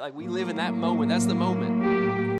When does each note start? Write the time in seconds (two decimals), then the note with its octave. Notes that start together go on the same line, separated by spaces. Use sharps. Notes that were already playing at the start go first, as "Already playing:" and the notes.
0.21 A2 F#3 A#3
1.81 G4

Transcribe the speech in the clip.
Like, we live in that moment. That's the moment.